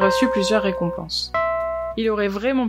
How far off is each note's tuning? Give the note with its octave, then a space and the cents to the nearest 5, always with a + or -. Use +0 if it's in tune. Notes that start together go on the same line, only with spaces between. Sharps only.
C5 +0 A#5 +0
E5 +0 C6 +0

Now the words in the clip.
reçu plusieurs récompenses. Il aurait vraiment